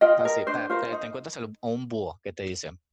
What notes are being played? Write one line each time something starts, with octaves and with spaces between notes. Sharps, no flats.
F4 D#5 G5
A#4
D4 C5
F4 A#4 C5
D#4